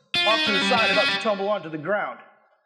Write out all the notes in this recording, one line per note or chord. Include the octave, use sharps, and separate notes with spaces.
F4
D#4
C#4
G3
G3
C#4
G3